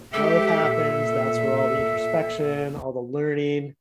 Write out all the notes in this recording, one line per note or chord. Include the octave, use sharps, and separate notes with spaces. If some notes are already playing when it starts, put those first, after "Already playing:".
G#3 G4 A4 E5
A#2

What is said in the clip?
growth happens. That's where all the introspection, all the learning.